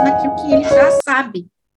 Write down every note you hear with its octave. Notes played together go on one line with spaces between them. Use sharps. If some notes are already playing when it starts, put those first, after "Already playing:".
Already playing: D#5 F#5 G#5
D#5
C#5